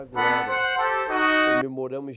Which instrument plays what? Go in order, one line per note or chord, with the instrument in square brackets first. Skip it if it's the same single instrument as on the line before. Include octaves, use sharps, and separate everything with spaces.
[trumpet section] B3 C4 D4 A4 F#5 B5
C5 F#5
G4 A4 C5
D#4 F#4 D#5